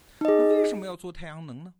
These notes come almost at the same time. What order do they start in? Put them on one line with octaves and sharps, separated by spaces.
D#4 D#5 G#4